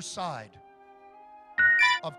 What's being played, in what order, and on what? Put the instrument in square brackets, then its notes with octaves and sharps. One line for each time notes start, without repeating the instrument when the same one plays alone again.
[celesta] F#6 A#6
[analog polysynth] B5 A6 D7